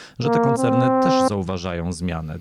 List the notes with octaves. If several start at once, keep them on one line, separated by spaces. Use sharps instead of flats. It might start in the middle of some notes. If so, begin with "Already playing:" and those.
A#3
C4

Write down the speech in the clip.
że te koncerny też zauważają zmianę.